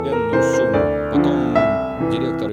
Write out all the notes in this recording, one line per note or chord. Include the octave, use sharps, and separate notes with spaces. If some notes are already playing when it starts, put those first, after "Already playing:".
Already playing: E2 A4
A#4
C3 E3 C5
C5
D2 D5
D3 F3
C2 E5
C3 E3